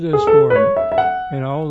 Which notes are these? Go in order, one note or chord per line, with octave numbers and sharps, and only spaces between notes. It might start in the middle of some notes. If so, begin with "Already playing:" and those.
G#4
A4
B4
C#5
E5
E5
F#5